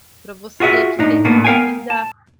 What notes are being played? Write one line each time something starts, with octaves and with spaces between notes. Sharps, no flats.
F4 F#4 G#4 E5
A2 D4 D#4
A2 A#3 B3 D4
B3 A#4 F5 G5 G#5
A5